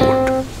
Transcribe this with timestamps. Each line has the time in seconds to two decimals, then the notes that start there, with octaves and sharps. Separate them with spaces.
0.01 C4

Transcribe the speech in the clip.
volt,